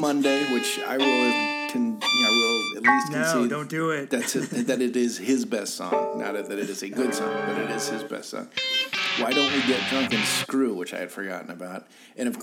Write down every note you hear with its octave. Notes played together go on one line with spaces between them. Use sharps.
G#4
D4
D6
G#5 C#6 G6 A#6 B6 C#7
G4 A4 D5 D#5 A5
D3 G#3 C#5 G5
C5
F#3 G4
G4
G2 F3
C3 F#3